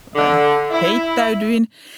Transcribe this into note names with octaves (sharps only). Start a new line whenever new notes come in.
D3
E4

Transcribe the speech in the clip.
äh, heittäydyin.